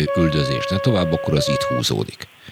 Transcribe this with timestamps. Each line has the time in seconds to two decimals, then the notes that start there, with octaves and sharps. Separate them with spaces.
0.06 C#5
1.35 D5
1.45 C#5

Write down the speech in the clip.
üldözés, ne tovább, akkor az itt húzódik.